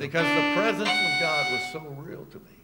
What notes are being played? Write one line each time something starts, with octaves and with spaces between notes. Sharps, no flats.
D4
F#5